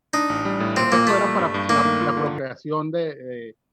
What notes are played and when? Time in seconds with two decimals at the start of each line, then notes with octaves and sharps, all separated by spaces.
0.14 D4 D#4
0.30 A1
0.45 G3
0.60 A2
0.76 A#2 C4
0.92 A#2 A#3
1.07 A3 A#3
1.23 G3
1.39 G2
1.54 G2
1.69 A3 A#3
1.85 D#3
2.01 F4
2.17 D3